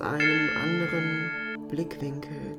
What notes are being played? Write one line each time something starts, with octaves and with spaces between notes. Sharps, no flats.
F6 G#6 A6 C7 C#7 E7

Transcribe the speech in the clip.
einem anderen Blickwinkel